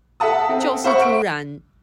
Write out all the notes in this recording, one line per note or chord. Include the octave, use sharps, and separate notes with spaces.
A4 E5 F#5 A5 D#6
C4
C5 E5 F#5 C#6
D7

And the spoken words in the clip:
就是突然，